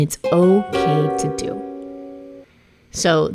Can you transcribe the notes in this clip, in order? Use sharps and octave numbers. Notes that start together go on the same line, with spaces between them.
C5 G#5
F#4
B3 C#4 F#4 G4 A#4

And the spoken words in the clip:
it's okay to do. So